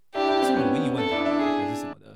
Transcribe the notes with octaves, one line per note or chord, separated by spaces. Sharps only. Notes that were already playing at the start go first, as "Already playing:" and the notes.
D4 E4 G4
D4 E4
C4 D4
B3 C#4
A4
D4 E4
D4 E4
G#4